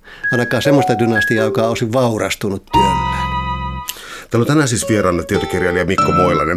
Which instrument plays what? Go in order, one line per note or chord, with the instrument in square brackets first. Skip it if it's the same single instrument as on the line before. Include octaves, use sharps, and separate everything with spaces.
[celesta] G#6
C#5
F#5
G#6
G4
[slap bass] C2 F3 [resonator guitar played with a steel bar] A#5 [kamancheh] B5 D#6
[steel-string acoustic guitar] C#5
G4 A4
[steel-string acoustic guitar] D2 D4 [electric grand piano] E6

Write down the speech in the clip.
ainakaan semmoista dynastiaa, joka olisi vaurastunut työllään. Täällä on tänään siis vieraana tietokirjailija Mikko Moilanen.